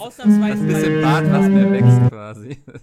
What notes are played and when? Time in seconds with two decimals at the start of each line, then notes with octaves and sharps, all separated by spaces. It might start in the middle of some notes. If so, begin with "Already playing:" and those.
0.24 G#3
0.61 D#3
1.27 G3
1.79 B2